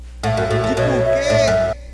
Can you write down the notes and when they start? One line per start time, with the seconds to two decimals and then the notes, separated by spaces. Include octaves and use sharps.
0.23 A2 F#5
0.28 E5
0.37 F#2
0.51 A2
0.64 A2
0.76 B2 C#5
1.03 E5
1.30 A2
1.47 F#2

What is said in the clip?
de porque